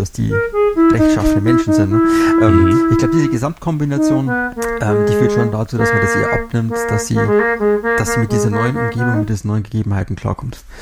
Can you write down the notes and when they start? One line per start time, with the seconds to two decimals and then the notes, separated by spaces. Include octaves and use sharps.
0.30 A#4
0.52 G#4
0.75 E4
0.98 D#4
1.21 D#4
1.44 E4
1.67 D#4
1.89 E4
3.95 D#4
4.25 B3
4.55 A#3
4.86 G#3
5.77 A#3
6.68 A#3
7.13 A#3
7.26 G#3
7.39 A#3
7.59 G#3
7.82 A#3
8.05 A#3
8.28 G#3
8.50 A#3
8.73 A#3
8.96 B3
9.14 D#4